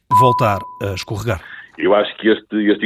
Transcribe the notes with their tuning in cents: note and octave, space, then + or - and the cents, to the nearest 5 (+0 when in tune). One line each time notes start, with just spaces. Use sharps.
B5 +15